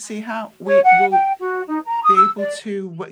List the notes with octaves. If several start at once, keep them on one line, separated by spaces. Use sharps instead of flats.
C#5
F#5
G5
F#4
D#4
A#5
D#6
E6
D5